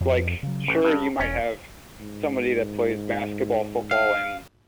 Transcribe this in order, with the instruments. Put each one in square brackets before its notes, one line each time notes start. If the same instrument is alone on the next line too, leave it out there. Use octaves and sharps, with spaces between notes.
[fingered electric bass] F2
C#3 F#3
[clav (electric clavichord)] A1 [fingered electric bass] C#4
[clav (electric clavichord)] G2
[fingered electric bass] E1 [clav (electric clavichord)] C#4
[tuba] G#2
[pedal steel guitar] F5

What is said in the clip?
Like, sure, you might have somebody that plays basketball, football, and